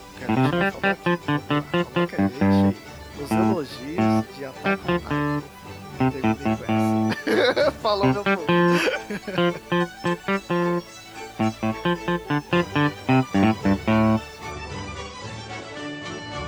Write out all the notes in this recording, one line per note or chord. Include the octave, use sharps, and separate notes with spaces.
A2
C3
D3
F3
G3
G3
F3
D3
D3
F3
F3
G2
G2
A2
A2
G3
F3
D3
C3
A2
A2
A2
C3
G3
F3
F3
F3
F3
G3
F3
A2
A2
F3
F3
D3
F3
D3
C3
G2
A2
G2
A2